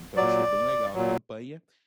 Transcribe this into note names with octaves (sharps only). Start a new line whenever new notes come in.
A#2 F#3 D5
A#2 F#3